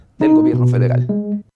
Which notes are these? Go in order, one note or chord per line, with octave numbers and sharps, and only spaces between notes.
D#4
B2
G#3